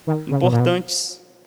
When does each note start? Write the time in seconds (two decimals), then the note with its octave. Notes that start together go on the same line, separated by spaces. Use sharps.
0.07 D#3
0.31 C#3
0.42 B2
0.52 A#2
0.59 B2